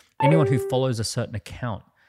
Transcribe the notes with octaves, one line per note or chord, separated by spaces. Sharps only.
A5
C#5
G4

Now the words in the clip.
anyone who follows a certain account,